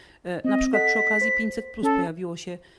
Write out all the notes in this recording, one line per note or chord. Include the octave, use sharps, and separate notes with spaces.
C4 D#5
A4 D#5 F#5 B6
C5
C#4 A4